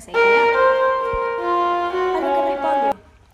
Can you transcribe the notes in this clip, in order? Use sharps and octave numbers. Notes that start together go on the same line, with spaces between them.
A#4
C5
A#4
F4
F#4
C#4
C#4